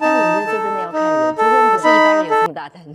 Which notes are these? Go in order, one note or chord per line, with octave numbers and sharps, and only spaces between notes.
D#4 A5
A4
D#4
A4
D#4 B5
A4